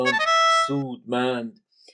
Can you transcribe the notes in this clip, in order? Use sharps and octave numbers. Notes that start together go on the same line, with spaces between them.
C#5
A5
D#5
E5